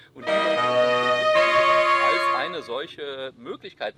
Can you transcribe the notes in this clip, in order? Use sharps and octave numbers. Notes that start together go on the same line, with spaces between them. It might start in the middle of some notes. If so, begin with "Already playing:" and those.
G3 A#3 E4 D#5
B2
F4 C#5